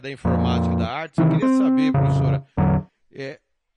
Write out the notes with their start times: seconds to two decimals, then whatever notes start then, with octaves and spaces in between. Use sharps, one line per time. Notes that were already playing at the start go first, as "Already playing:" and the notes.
0.25 F2 A#2
1.18 C3 D#3 E3
1.42 C4
1.94 A1 F2 C#3
2.57 A1 E2 D3 F#3